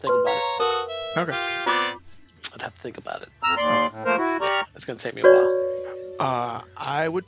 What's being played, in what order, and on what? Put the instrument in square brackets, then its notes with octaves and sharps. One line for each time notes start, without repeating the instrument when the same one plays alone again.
[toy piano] B4 C6
[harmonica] C#5 A#5 [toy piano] F5
[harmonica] F#4 A4 D#6 [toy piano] A#4
[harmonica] E5
F4 G4
[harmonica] B3 C4 D5 [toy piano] F4 D6
[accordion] F2 A#5 E6 F6
D#2 D5 C6
A2
F3 A3 A#3 A#4 C5
E4 F#4
G4 D5 A#5 C#6 F6
[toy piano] F#4 B4 C#5 D5 C#6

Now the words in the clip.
think about it. Okay. I'd have to think about it. Okay. Yeah, it's gonna take me a while. Uh, I would